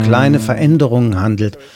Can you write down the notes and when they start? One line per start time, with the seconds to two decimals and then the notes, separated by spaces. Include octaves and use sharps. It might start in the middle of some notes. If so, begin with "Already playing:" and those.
Already playing: A2